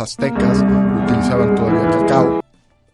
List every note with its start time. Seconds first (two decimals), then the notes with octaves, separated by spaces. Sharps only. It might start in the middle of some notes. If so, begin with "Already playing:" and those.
0.19 A#3
0.36 C2
0.52 C2
0.68 C2
0.84 E2
1.02 E2
1.19 E2
1.35 G#3
1.51 G#3
1.67 E3
1.84 E3
2.01 G#3
2.17 E3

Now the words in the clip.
aztecas utilizaban todavía cacao.